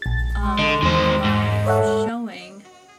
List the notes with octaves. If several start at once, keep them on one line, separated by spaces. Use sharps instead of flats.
A#1 A6
G#3
D3 D#5
E2 D#3 C5
G#2
A4 C#5 E5 F#5